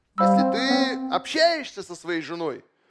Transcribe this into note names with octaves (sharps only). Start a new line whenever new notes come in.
G3 C5 F5 B5 E6
C4
C4
B3
C4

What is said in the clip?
Если ты общаешься со своей женой,